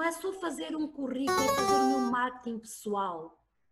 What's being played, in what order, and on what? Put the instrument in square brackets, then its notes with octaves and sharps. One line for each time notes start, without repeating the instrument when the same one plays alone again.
[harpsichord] F#4
A4
C#5
G4
G4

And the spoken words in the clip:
é só fazer um currículo, é fazer o meu marketing pessoal.